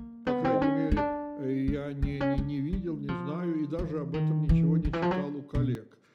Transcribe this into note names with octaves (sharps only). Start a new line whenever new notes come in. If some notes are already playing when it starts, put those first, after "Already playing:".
Already playing: A#3
B3
C4
C#4
C#4
D4
C#4
C4
C#4
D4
D4
G#3
F3
E3
D#3
E3
D#3
E3
F3
F#3
B2